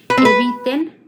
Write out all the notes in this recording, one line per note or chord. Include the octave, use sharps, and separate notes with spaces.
B4
C4
B4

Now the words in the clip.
eviten